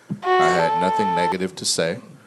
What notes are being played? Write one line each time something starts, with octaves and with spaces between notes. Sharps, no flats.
F#4
A4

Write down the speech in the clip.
I had nothing negative to say.